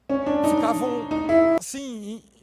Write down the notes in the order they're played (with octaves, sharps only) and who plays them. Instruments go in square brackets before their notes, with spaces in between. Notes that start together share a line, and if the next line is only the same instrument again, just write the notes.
[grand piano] C#4
D4
D#4
D#4
E4